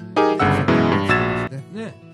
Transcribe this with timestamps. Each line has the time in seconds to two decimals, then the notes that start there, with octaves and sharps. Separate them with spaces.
0.16 D#4 G4 G#4 A#4 G#5 D6
0.40 G1 G2 C#3 F#5 E6
0.68 F#2 B2 E3 G#3 E4
0.92 G2
1.09 A#1 F#4 E6 G#6 A6 E7